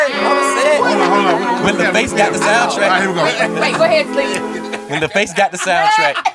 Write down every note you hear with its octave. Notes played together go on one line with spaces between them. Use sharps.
G#3 C#4 F#4 B4 D5
C#4 F4 G#4 B4
F#3 B3 D4 F4
E3 G#3 C#4 F4 A4
E3 G#3 C4
F3 A3 D4 F#4
A3 C4 E4 G#4 B4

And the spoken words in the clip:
I'm gonna say it. hold on, hold on. What- When the face got the All right, here we soundtrack, go. Wait, go ahead, sleep. when the face got the soundtrack,